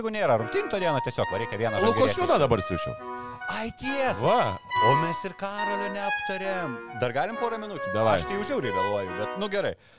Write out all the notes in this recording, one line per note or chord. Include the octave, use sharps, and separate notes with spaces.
A#3 D#4 F#4
A#5
B3 F4 A#5
C#5
B3 F#4
D#5
B3 F#4
F#5
B3 F4 G#5
B5
B3 D#4 F#4 B5
B3 D#4 F#4 A#5
G#5
A#3 F4
F#5
G#3 C#4 F4 C#5
C#5
G#3 B3 F#4
B4
B3 D#4 F#4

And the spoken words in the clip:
jeigu nėra rungtynių, tą dieną tiesiog reikia vieną žalgerį. Lukošiūną dabar siūšiu. Ai tiesa. Va, O mes ir Karolio neaptarėm. Dar galim porą minučių? Davai. Aš tai jau žiauriai vėluoju, bet nu gerai.